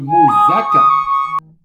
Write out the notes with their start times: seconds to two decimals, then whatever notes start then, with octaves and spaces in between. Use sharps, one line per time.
0.08 G#5
0.28 D#6
0.49 C#6
0.69 D#6
0.89 C#6
1.09 C#6